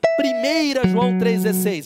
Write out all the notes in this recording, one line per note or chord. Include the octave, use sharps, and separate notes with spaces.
E5
F#3
F#3